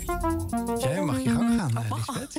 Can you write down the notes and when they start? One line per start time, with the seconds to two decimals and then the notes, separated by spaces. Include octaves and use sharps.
0.09 F4
0.23 E4
0.53 A#3
0.68 A#3
0.83 C4
0.97 D4
1.12 C4
1.27 A#3
1.41 A#3